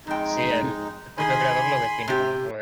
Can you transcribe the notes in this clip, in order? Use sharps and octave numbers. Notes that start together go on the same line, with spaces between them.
F2 G#3 D#4 G5
D#3 G#4 G#5 B5 C6
C3 G4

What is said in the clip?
Sí, el, el propio creador lo define como un juego